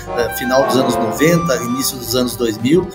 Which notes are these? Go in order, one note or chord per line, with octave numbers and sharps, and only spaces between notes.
D#3 F#3
G5
E3 G#3 A3 F#4
A2 C#3 F3
D6
D6